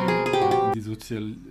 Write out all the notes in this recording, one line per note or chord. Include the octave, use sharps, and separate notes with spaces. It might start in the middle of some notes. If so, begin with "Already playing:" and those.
Already playing: B2 C4 A#4
G#4
G#4
G4
F#4
G4